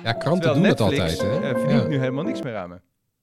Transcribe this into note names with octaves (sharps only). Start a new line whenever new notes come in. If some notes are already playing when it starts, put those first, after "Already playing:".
Already playing: F3
F5
F3 E5
C4 C#5
C#3 A#4
A#2 C5
C#5
C5
A#2 C5
A#4
A#2
G3 E4